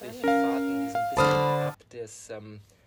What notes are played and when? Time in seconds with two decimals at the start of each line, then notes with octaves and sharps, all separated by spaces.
0.24 C#4 A#4 F5
0.95 F5
1.17 D3 C5 D5 A5 B5 D#6 F6